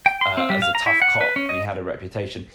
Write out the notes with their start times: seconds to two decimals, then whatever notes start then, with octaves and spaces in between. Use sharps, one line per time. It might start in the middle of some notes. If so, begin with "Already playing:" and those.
0.06 G5
0.21 C6
0.37 C4
0.50 G3
0.62 F5
0.75 A#5
0.86 E4
1.02 F#5
1.21 B4
1.36 C#4
1.49 D#5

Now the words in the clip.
uh, as a tough cop and he had a reputation.